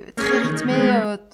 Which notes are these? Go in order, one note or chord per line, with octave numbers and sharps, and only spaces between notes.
A#3 C#4 G#4
D#3
G#3 B3